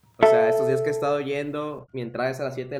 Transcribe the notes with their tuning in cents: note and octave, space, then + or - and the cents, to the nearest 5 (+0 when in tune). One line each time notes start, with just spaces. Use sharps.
A4 +0 E5 +0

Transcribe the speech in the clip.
o sea, estos días que he estado yendo, mi entrada es a las 7 de